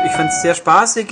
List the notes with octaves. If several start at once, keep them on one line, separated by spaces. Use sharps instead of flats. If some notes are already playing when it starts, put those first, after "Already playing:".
Already playing: F#5
F#5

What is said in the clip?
Ich finde es sehr spaßig.